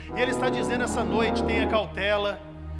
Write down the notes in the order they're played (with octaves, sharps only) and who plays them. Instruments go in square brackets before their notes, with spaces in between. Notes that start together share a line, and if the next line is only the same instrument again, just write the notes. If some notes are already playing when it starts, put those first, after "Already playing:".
[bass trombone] B2 [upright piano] E3
[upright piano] A3 C#4 F4
D3
F#3 A3 D4 F#4
A2
F3 A#3 D#4 G#4
[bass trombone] F2 [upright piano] A#2
[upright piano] G3 A#3
E3
G#3 C#4 F#4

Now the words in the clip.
E Ele está dizendo essa noite: tenha cautela,